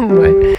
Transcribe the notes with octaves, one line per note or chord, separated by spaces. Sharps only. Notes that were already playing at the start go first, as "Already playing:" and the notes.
G3